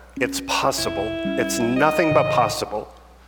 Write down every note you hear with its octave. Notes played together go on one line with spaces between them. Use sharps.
C#4
F1 E4
G3 C#4
D#5
A2 C#3 E3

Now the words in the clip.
it's possible. It's nothing but possible.